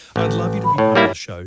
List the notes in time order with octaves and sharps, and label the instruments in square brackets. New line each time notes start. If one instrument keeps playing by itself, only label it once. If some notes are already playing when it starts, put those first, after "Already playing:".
[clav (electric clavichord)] A1
[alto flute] B5
[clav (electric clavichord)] A2 [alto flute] C#5
[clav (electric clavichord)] G3 A#3 E4